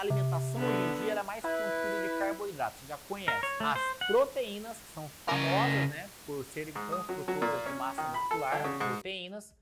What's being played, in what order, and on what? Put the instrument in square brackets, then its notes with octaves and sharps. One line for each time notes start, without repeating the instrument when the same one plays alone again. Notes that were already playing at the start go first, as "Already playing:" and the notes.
[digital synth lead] C3
[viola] D3 B3
[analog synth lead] E4 [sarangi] B4
[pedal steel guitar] A#4
C#5
A3
C5
F#5
[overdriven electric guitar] C#3 A#4
[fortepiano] G#2
D#6
F#3
F#3
A#2
C#4
D#3
B5
A4
D3
C#3
G#2